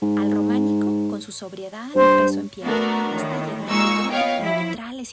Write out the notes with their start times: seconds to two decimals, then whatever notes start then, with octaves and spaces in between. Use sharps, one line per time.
0.02 G#2
1.95 G2 C5
2.64 A3 B3 D4 F#4 A#4
3.13 A2 D#3
3.67 A#2 G#3 D#4 G#4 C#6 E6
4.11 B3 C#5 D#5 F5 G5
4.39 F3 E4